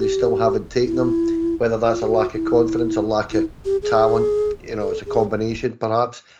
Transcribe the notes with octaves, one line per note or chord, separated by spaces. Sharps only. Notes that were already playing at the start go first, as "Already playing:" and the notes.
Already playing: G4
E4
F4
G4
F#4
E4
E4
G4
G#4
A4
G#4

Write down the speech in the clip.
they still haven't taken them whether that's a lack of confidence or lack of talent. You know, it's a combination perhaps.